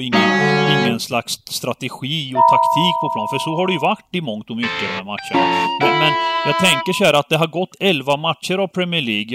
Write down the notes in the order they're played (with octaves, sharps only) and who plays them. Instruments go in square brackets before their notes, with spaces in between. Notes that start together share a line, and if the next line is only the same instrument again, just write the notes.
[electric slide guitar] F#3 G3 F5 [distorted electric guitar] C#4 [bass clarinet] D#4
[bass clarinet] D3
[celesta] E5 A#5 B5
[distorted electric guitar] A4 C5
G5
[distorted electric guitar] F3 A3 [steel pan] C#4 F4 B5 [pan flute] A#5
[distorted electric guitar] E4 [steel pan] F4 A4 F#5 [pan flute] B5